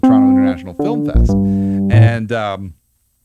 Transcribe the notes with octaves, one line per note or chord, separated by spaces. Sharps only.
C4
D3
A#1
G2
A2